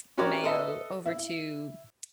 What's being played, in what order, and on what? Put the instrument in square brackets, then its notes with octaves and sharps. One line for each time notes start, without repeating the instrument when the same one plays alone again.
[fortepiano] C#4 F#4 G4 A#4 C#5 D5
A4 B4 D#5 E5
E4